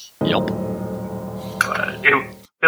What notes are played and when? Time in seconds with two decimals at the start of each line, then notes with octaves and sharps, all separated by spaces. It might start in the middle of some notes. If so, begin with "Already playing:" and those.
0.21 D#1 F#2 A2 D#3 C5 D#5